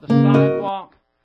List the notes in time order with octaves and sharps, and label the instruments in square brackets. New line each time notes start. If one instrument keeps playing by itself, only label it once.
[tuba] C#3 [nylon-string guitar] A#3
[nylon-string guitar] F#4 A#4 D#5